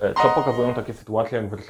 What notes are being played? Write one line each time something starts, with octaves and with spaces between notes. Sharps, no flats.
D#5 F#5 A#5 C6